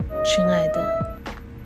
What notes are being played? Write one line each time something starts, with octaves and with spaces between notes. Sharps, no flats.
C#3 F#3 D#5
B2 F#3
C#3 E3 E5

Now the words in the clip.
亲爱的，